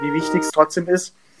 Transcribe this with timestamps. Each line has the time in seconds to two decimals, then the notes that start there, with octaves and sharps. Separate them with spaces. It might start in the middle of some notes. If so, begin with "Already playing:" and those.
Already playing: A#4
0.20 D#4 G4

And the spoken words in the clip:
wie wichtig es trotzdem ist